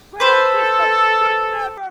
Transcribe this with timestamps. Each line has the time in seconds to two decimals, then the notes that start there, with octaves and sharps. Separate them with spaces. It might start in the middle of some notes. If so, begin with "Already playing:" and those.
0.20 A4 B4 C5